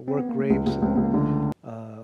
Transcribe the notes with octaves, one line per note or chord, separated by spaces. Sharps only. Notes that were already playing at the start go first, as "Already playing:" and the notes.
C4
B3
A#3
A3
C#2 G#3
C#2
C#2 C4
C#2 B3
A#3
D3 A3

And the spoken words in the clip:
work grapes and uh,